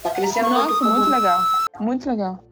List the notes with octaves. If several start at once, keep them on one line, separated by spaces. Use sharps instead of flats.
E5
F#5
A#5
B5
C#6
D#6
D#6
E6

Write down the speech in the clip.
Tá crescendo muito. Nossa, muito público. legal. Muito legal.